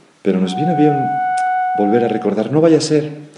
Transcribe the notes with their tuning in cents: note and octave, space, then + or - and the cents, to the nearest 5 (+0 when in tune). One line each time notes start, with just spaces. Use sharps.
F#5 +0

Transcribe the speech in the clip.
pero nos viene bien volver a recordar, no vaya a ser